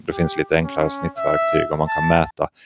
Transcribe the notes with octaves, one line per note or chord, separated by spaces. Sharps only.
G4
C#4
E5
A5